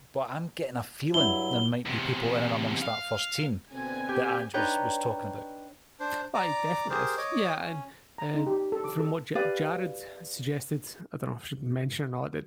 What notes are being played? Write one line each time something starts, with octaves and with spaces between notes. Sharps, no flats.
G2 F#3 E4 G7
E2 C3
F5
B2 D3 C4 B4 G#5
G4
D4 D#4 B4 C#5 G5 A#5
D4 C5
D5 A#5 D6
G4 G#4 A#4 C5
C#5 D#5 D6
C#4
A#5
D#4
G4
A4
D6
A4
G4 B4 D5 F5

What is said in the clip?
But I'm getting a feeling there might be people in and amongst that first team that Ange was, was talking about. Oh, it definitely is. Yeah, and uh, from what J- Jared suggested, I don't know if I should mention or not, that